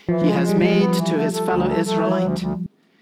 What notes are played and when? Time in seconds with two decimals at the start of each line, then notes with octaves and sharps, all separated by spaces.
0.09 E3 F3
0.22 F3
0.26 G#3
0.35 F3
0.44 G3 G#3
0.61 F3 G#3
0.80 B3
0.97 E3
1.16 A3
1.33 A3
1.50 D2
1.68 A3
1.85 A3
2.04 F#3
2.21 D2
2.39 D2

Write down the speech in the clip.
he has made to his fellow Israelite.